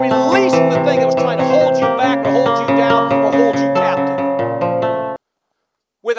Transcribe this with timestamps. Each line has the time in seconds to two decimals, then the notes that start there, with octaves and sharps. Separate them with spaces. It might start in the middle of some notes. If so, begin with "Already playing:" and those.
Already playing: C3
0.11 A3
0.32 C3
0.53 E3
0.75 C3
0.97 C3
1.17 E3 C#5
1.39 C3 C#5
1.50 C5
1.61 C3
1.82 A#3 G4
2.03 C#3
2.25 C#3
2.46 A#3
2.68 C#3
2.90 A#3
3.11 C#3
3.32 C#3
3.53 C#3
3.75 F#3 A4
3.97 C#3
4.18 C#3
4.39 A#2
4.61 F3
4.82 A3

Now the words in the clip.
released from the thing that was trying to hold you back or hold you down or hold you captive. With